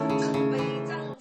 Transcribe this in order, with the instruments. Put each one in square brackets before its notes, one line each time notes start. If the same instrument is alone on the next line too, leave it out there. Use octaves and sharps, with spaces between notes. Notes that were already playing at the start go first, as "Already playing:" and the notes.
Already playing: [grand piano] D#3 A3 C#4 E4 A4
[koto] C#3
C#3
E3